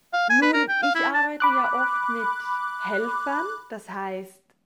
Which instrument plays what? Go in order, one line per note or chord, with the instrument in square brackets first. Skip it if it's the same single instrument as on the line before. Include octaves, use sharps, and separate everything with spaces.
[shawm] F5
G#5
B4
A#4
G5
F5
E4
A5
[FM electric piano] B5 D6 F#6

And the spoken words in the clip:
Nun, ich arbeite ja oft mit Helfern. Das heißt,